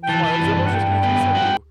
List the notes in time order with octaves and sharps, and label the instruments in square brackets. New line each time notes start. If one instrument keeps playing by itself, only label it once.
[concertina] G5
[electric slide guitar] E3 [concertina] A5
[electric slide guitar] E3
G2
G2
[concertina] F#5
[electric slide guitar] G2 [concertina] G5
[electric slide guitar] G2
B3
G2
F#4